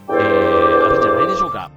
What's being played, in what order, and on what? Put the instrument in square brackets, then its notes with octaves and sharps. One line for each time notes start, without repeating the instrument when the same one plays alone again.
[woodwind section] E2 G2 A4 C5 G5 D6